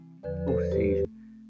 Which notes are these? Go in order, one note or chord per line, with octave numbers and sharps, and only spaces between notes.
E2 D3 F3 B4 D5
A4 C5
G4 B4